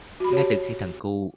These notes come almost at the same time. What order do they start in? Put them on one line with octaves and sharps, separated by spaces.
F#4 B5 G4 C#5 A5